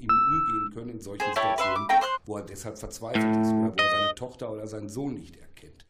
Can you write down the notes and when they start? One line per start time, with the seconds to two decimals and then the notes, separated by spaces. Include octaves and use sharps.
0.09 E6
1.20 G#4 C5
1.36 E4 G4 C#5 A5
1.58 B4 E5 C6
1.76 D6
1.89 A3 C4 G5 A#5
2.01 C5 C6 F#6
3.15 A2
3.79 D#5